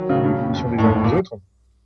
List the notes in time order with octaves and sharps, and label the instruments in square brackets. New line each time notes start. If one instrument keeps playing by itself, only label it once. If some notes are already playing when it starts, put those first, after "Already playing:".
Already playing: [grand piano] D#3 F#3
[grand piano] A2 [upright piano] C#3
[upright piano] G2 [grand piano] C#3
[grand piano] F2
D#2
D#2
[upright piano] A2
[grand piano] G1 [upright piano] G#2
[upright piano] A2
A#2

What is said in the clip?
les positions des uns et des autres.